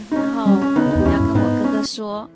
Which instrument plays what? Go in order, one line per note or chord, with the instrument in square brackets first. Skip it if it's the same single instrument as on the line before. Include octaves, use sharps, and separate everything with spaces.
[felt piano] D#4
C#4
[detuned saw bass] G3 [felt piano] C#4
[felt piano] C#4
[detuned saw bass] D#3 [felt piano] B3 D#4
[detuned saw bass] C#3
[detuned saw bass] E2 [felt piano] B3 D#4
[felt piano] G4
[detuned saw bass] E2 [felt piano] C#4 E4
[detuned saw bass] G2
[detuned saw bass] G#2 [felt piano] B3 D#4
[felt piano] C#4